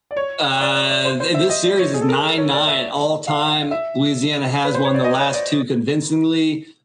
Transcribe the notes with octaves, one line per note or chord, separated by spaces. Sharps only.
D5
C#5
D5
D5
D5
C5
C5
E5
D#5
D5
C#5
G#4
A4
A#4
A#4
C#5
D5
E5
F5
F5
E5
B4
C5
C#5
D5
D#5
C#5
D5